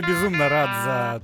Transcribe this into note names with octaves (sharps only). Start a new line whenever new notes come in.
F4
F4
G3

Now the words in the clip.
безумно рад за